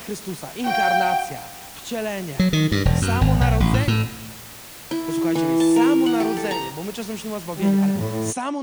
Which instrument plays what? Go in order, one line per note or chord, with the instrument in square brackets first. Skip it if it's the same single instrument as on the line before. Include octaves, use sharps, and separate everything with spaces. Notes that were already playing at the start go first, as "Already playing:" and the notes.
[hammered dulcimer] F#4 F5 [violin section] G5
[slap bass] F#3
D#3
G2
E1
F#2
G#1
B1
A1
A2
A2
[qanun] E4
E3
A5
A#4
F#5
G4
A4
A#5
[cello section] G3
A2